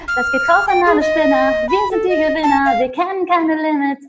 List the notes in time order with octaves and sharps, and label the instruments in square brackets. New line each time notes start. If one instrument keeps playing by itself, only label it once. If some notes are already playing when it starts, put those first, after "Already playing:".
[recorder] F6
G5
G#4
D#5
B5
A4
D#5
A5
F5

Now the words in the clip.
Das geht raus an alle Spinner. Wir sind die Gewinner. Wir kennen keine Limits.